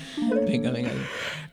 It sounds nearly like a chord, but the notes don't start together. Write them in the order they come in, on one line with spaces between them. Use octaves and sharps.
D4 A#3 A3 A4 C#5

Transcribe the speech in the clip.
Venga, venga.